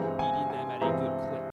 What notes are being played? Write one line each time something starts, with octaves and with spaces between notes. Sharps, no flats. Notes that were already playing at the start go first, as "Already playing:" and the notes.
Already playing: G2 E3 G#3 C4 A#5
G#5
G#5
G2 E3 G#3 C4 A#5